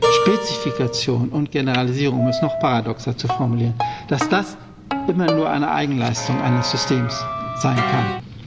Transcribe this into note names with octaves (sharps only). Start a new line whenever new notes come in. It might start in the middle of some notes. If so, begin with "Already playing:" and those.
A#4 D5
E5
F#4
G#5
D#4
C#4
D5
C#3 D#4 C5 A5
E5 D6
G3 C4 F#4 G4 F5